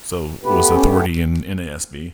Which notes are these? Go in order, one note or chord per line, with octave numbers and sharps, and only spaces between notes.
A3 B3 G4 B4
C#4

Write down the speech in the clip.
So it was authority in NASB.